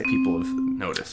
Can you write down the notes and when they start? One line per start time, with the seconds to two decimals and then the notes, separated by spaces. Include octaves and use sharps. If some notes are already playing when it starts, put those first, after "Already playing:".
0.05 C4